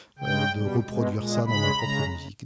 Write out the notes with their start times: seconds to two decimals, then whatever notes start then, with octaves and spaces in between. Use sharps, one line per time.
0.19 C#3 G#3 G5
0.51 B2 G3
0.83 B2 G#3
1.14 A#2 G#3
1.46 C#3 G#3 B5
1.77 C#3 G#3 A#5